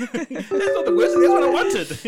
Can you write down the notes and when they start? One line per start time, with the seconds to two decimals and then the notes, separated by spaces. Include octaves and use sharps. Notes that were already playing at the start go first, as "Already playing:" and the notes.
0.51 G4
0.67 C#5
0.88 F4
1.02 D5
1.16 F4
1.28 G5
1.47 G#5
1.63 G4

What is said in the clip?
that's not the worst thing. That's what I wanted.